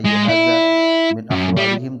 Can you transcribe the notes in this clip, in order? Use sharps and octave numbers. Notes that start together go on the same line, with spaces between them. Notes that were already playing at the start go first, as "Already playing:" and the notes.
G#3
E4
F#2
G3